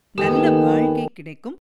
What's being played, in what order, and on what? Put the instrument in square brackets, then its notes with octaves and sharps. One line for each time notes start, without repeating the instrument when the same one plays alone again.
[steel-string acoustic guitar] D#2 B3 [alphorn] D#3 [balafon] G4 [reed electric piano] A4 G5 G#5